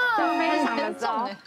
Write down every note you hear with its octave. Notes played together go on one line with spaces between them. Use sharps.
E4 F5 A5 A#5 D#6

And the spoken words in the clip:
就非常的糟。